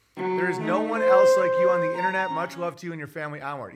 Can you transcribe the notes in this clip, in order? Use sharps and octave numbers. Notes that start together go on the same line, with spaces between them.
F#3
A3 D#4
C5
C5
A#5
C#4